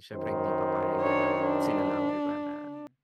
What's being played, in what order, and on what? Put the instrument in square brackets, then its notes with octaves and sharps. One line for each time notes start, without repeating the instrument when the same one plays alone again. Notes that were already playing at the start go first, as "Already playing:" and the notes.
[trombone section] F#2 D#3 C5
[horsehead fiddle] D4 C#5
D4